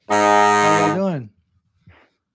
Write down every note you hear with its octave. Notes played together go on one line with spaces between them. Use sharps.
G#2 D#4